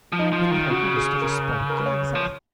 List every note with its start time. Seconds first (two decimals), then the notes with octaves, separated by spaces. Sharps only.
0.12 F3
0.19 D#4
0.33 F3
0.45 F4
0.51 D#3
0.70 C#3 F#4
0.96 G#4
1.21 A#4
1.69 A#4
1.77 B4
1.86 C#5
2.14 F3 C#5